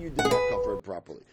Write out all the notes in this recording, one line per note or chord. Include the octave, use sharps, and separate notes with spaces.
F#5
G#4
B4